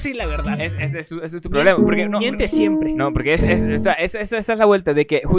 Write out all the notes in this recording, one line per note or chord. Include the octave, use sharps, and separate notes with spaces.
A#1 E6
D3 G3 G#3
G2
C#3
G#3
D#4
F1